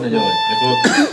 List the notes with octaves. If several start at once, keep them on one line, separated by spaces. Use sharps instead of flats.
A5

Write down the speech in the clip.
nedělají. Jako,